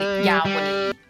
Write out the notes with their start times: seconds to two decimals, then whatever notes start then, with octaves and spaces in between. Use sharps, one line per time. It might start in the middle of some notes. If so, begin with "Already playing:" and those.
Already playing: G3
0.45 G3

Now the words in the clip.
ยาวกว่านี้